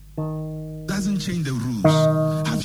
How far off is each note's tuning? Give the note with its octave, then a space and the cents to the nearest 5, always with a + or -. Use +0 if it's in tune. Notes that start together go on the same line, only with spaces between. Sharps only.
D#3 +0 A5 -5
D#3 +0 D#4 +15 D#5 +30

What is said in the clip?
doesn't change the rules. Have